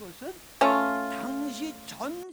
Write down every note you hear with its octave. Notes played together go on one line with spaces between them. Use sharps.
A3 C#4 F4